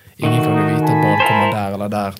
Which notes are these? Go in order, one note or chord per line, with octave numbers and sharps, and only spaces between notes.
D#3 A3 F#4
D#4
G#5 A5 B5
E4 A#4 C5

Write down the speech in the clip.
Ingen kan jo vite at ball kommer der eller der.